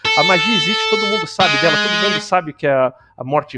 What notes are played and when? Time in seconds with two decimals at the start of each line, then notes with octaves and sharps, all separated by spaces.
0.05 A4
1.40 G#3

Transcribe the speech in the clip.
A magia existe, todo mundo sabe dela, todo mundo sabe que é a, a morte